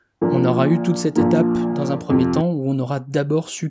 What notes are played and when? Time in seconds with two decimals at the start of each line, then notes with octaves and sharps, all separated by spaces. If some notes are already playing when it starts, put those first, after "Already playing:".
0.21 A#1 A#2 F3 A#3
1.16 A#1 A#2 F3 A#3
2.10 F2 C3 F3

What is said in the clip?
on aura eu toute cette étape dans un premier temps où on aura d'abord su